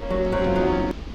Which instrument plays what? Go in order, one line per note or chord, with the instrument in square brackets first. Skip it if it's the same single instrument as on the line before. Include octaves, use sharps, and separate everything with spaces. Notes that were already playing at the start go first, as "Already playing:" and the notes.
Already playing: [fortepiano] A#3 C#4
[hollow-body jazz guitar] F#3
[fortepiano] C#4
[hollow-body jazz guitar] F#3 [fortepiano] C4
[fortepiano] F4
[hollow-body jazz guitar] F#3 [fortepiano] D#4
[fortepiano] C#4